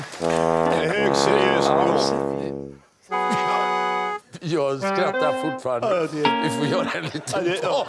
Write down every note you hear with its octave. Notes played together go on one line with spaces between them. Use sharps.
E2
C#2
F#3 B3 G#4 F#5
G3
C4 C5
D#6
A#3 C#4 A#4 A#5